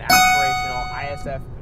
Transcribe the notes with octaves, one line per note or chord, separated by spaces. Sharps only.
F#5 D#6